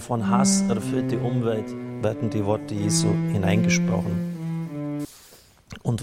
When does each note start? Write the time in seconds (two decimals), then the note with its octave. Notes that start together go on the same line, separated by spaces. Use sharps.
0.19 G3
0.83 C3
1.48 B2
2.12 D3
2.75 E3
3.40 F3
4.05 F3
4.37 E3
4.69 D3